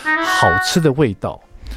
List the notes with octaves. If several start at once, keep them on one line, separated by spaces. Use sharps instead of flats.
D#4
E4
F#4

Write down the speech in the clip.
好吃的味道，